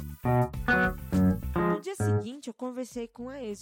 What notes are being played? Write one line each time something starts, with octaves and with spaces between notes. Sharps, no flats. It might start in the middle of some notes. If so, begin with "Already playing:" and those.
B2
F#3 B3
F#2
F3 G#3
G#2